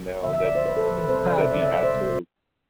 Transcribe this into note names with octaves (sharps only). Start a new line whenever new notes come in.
D3 F3 B3 E5
E5
D5
C5
B4
A4
B4
B4
C3 G3 C4 C5
C5
D5
E5
D5
E5
D5
C5
C3 G3 B3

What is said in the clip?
know, that that he yes. had to.